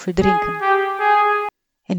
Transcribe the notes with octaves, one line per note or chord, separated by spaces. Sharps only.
G#4
G4
G#4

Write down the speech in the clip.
verdrinken. En